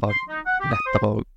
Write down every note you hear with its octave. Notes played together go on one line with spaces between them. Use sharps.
C6
D#4
F#5
G4
D#6
C5